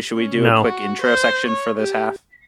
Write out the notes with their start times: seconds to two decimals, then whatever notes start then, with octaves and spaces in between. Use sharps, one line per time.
0.13 C#4
0.60 F#4
1.01 C5
1.48 C#5
1.78 G4